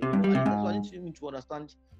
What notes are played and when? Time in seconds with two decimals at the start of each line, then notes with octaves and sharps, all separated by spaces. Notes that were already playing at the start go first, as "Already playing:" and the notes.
0.02 C3
0.13 G2
0.24 G3
0.35 C3
0.46 G#2